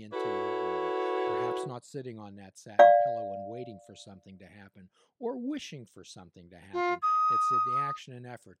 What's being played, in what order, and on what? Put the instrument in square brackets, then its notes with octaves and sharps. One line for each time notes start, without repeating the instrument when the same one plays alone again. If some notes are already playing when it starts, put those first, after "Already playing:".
[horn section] E4 F#4 A4 B4 C#5
[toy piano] D5 F5
[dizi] F4
D#6